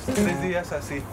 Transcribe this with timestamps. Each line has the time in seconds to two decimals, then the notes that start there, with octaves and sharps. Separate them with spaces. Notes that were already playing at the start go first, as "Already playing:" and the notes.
0.08 C4
0.17 G#3
0.26 C#3